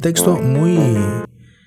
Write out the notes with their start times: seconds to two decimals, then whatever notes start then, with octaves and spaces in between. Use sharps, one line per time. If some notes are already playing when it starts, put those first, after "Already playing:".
0.16 F2 A3
0.35 A3
0.55 A3
0.75 A2 F3
0.95 G#3